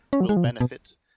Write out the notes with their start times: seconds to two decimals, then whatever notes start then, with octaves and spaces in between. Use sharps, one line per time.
0.13 C#4
0.21 F#3
0.29 G#3
0.37 F3
0.45 B2
0.60 B2